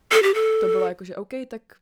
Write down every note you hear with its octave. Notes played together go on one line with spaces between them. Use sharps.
A4
G4
A4